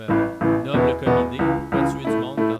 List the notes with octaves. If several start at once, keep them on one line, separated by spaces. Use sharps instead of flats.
A1 A2 E3
A1 A2 E3
E2 B2 B3 E4
E2 B2 B3 E4
C#2 C#3 E3
C#2 C#3 E3
A2 A3 E4
A2 A3 E4